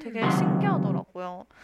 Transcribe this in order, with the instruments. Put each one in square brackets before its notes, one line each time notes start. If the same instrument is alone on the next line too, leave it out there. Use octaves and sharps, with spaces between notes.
[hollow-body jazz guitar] C#2 C3 D#3 F#3 F#5 C6